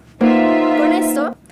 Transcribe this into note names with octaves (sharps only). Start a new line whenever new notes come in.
A#3 D#4 F4 B4 C5 E5 F#5